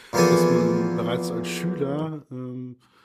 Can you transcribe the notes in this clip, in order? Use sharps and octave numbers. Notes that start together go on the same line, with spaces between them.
E2 F3 A#3 B3 A4 G#5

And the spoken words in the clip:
dass man bereits als Schüler ähm,